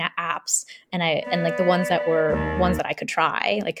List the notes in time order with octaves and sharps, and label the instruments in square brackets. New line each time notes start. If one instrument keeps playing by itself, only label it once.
[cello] B3 [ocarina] D5
[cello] D#2 [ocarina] A#4